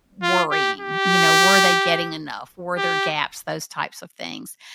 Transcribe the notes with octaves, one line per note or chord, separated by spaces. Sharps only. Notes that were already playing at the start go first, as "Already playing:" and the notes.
F4
G4
G4
G4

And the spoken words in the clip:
worrying. You know, were they getting enough? Were there gaps? Those types of things.